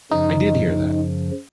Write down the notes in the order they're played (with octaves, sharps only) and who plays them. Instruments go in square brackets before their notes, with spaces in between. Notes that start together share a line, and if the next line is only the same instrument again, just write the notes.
[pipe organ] F#2 C#3 F3 [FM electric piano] D#4